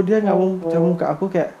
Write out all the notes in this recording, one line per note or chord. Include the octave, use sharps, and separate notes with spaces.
G3
E3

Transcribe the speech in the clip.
dia nggak mau lihat muka aku kayak